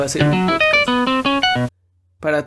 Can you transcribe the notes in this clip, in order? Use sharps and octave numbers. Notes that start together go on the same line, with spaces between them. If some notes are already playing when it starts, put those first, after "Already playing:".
D3
F#3
E4
D#5
D5
B3
C4
C#4
F#5
B2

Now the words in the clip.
a hacer un podcast para